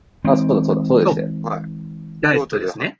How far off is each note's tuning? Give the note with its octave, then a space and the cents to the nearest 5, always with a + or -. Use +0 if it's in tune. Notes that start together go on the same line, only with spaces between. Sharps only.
E3 -45 G#3 +0 C4 +0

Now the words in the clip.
あ、そうだそうだ、そうでしたよ。はい。ダイでトですね。